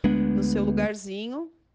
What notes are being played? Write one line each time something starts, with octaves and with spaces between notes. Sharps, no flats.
D2 G#3 B3 D4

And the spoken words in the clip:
no seu lugarzinho